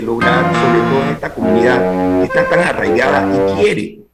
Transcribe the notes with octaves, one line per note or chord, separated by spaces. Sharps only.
F#2 E3 D4 F4 D#6 G6 C7
A#2 A#3
F#2
C5
F2
G2